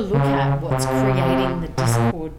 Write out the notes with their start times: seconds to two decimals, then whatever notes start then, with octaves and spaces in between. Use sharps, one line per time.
0.13 C#3
0.71 C3
1.78 C3
1.85 A#2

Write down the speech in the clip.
look at what's creating the discord,